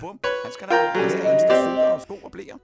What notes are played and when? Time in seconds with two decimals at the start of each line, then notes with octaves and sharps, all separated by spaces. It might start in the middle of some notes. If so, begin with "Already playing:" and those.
0.24 B4 C#5
0.70 F4 A#4 G5 A#5
0.95 F#3 G3 C#4 A4
1.23 D#5
1.50 C4 G4 D5
1.77 D#5